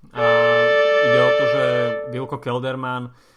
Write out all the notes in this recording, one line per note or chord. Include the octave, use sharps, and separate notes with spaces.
A4 D5